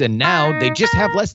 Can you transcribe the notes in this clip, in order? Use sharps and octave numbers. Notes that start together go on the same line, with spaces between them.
F4
D#4
A#4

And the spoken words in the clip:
and now they just have less